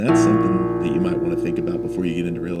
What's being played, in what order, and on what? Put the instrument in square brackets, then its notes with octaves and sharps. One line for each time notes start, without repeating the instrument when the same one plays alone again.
[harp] A#1 [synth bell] E4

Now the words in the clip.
that's something that you might want to think about before you get into real